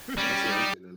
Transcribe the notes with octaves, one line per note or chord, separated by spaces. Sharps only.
G3 C#4
D#4